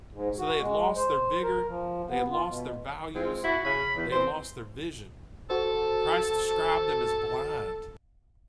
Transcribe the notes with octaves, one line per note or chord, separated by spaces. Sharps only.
G#2
F#4
G#3
C5
A#4
F3
B3
F4
B2
G#3 C4 F4
E4 F#4
C#3 C#4 B5
E2
E3 C4 C5
F#4 A4 C5